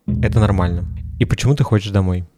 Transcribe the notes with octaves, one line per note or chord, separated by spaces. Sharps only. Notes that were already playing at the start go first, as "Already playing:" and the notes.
A1 D#2 B2 G#3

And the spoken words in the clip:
это нормально. И почему ты хочешь домой?